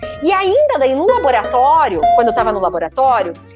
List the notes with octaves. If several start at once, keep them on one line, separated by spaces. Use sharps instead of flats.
D#5
B4
D#5
F5
F#4